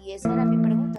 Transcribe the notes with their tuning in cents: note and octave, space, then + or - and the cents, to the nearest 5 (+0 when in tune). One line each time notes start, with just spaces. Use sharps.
E3 +25 A3 +40